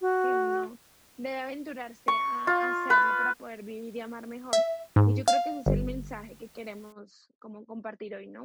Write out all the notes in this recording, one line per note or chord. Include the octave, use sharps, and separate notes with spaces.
F#4
C#6
F4
B4
E5
G#2
F5
G1